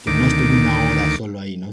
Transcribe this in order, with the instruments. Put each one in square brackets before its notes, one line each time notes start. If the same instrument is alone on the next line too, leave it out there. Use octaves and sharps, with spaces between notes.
[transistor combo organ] D2 D#3 D6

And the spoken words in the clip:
que no estoy una hora solo ahí, ¿no?